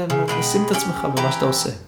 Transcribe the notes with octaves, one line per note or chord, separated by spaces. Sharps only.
C#3
B2 G#3 B4 G5
C#4 G4
E3 G4 A#5